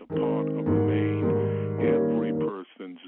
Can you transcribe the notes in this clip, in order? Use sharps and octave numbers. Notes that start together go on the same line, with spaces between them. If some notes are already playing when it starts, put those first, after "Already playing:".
D#3 G#3 C4
G#2 D#3 G3
G#2 D#3 G3
D#3 G3 A#3 C#4
D#3